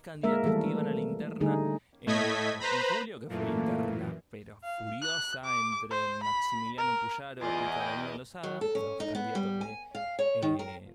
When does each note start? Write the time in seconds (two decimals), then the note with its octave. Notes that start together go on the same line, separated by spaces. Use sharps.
0.23 G#3 A#3 A#4 E5
0.43 D#3 E3 G3 A3 A4
1.41 D3 G3 A3 D#4 G#4
2.06 A2 A3 D#5 G#6 B6
2.60 B4 C5 A#5 B5
3.29 F#2 A#2 E3 A3 A#3
4.64 F5
5.02 F#6
5.44 D6
5.90 C5
6.24 B5
6.78 A#4
7.40 E2 F4 D5 D#5 G#5 D6
7.80 G5
8.43 F#3
8.61 A4
8.75 C#4
9.00 D#4
9.15 B3
9.35 G3
9.61 G#5
9.95 F5
10.19 C#5
10.42 D#3
10.59 A#4